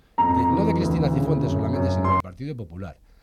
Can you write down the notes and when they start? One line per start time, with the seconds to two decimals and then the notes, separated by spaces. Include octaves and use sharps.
0.18 F2 A#5
0.49 E3
0.81 D2
1.11 C#3
1.43 F#2
1.73 F#2
2.04 C6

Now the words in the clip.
de, no de Cristina Cifuentes solamente, sino del Partido Popular.